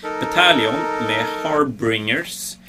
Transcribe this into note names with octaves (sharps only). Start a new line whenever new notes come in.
D#4 A4 A#4